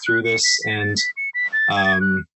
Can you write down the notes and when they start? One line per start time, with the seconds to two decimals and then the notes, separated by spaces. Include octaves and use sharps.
0.06 F#6
0.25 C#7
0.44 B6
0.62 B6
0.80 A6
0.97 B6
1.17 C#7
1.34 B6
1.53 A6
1.77 G#6
1.85 A6
1.93 G#6
2.01 F#6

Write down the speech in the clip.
through this and. Um,